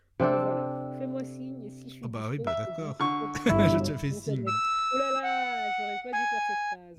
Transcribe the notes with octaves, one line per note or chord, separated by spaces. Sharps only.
C3 C4 D4 A4
E5
D3 C#6
G1 E4
E6
F#5
G#5